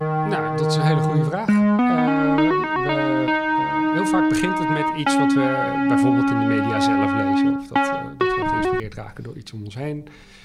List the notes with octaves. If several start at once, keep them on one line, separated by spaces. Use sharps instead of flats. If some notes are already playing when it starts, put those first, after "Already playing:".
Already playing: D#3
G#3
B3
B3
C#4
D#4
F#4
D#4
F#4
D#4
D#4
C#4
C#4
F#4
D#4
F#4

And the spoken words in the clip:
Nou, dat is een hele goede vraag. Eh, we, heel vaak begint het met iets wat we bijvoorbeeld in de media zelf lezen. Of dat, dat we geïnspireerd raken door iets om ons heen.